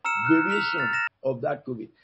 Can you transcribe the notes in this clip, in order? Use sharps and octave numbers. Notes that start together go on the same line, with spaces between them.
A#5 E6 F6 C#7 E7
F6 F#6
F6 B6 F7
F6 A6
A#6 E7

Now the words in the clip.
variation of that COVID.